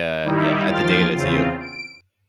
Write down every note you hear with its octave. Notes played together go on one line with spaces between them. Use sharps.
D#3 G3 D#4 E4
D#2 F3 F4 G5 F6 A6
E2 C#3 C4 F4
D7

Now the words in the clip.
uh yeah at the data to you?